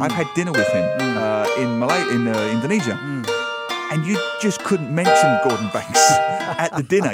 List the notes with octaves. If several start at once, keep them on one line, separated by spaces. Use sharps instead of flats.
G#4 D6
C5 D#5
G4
A#4 D5
G4 D#6
A#4 D5
F4
A#4 D5
F4 D6
A#4 D5
E4
G4 A#4 D#5
E4 D6
G4 A#4 D#5
E4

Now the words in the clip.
I've had dinner with him uh, in Malay- in uh, Indonesia. And you just couldn't mention Gordon Banks at the dinner.